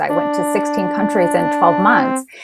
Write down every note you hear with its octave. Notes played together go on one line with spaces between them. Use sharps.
D4
C4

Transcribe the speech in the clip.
I went to 16 countries in 12 months